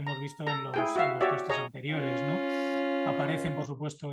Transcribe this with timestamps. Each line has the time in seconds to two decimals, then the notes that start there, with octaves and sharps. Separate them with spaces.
0.07 A#5
0.47 A4 A#5
0.74 E4 G#4 G5
0.96 F#4 E5 F5
1.21 F#4 G4 C#5 D5 E5
1.49 G#4 C#5 D#5 A#5
1.93 C#4 F4